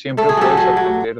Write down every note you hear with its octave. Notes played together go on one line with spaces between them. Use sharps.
A3 A4
G#4
F#3 G4 A4
F#3
F#3